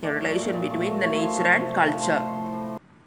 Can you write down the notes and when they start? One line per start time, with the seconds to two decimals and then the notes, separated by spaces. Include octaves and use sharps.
0.03 A3 D5
0.20 F#3
0.37 A#2
0.53 A#2
0.70 A3
0.87 F#3
1.02 A3 C#5
1.19 F3
1.36 C3
1.52 C3
1.69 A3
1.86 F3
2.03 A3 C5
2.19 F3
2.36 A2
2.52 A2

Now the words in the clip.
a relation between the nature and culture.